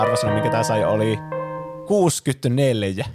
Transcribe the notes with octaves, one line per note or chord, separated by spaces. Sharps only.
B4 D5 D#5
D#3 G5 A#5
C5